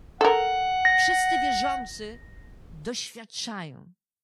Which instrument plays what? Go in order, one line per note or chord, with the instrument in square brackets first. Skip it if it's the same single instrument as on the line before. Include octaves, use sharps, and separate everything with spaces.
[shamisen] A4 A#4 [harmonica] F#5
[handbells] A#6